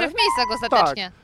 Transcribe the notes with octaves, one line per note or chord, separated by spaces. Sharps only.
A#5
C6
B5